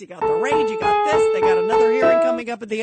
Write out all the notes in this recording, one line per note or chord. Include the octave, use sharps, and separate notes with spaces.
A4 A5
A4 A5
G#4 G#5
A4 A5
A4 A5
A4 A5
E4 E5